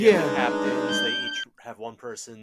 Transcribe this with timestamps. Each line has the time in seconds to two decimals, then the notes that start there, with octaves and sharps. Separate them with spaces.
0.11 E3 F#3 G#3 D4 D#4
0.90 G6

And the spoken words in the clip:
Yeah. captains. They each have one person.